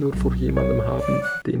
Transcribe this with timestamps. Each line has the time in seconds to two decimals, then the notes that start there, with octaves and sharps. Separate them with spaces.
0.13 B1 F#3
0.57 C#5
0.99 D5
1.23 F#6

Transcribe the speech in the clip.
nur vor jemandem haben, den